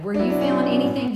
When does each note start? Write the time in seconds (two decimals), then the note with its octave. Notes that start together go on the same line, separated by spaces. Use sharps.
0.14 D4
0.19 F#3 E4
0.30 D4
0.35 B2
0.41 C#4
0.52 F#3
0.68 B2
0.84 A2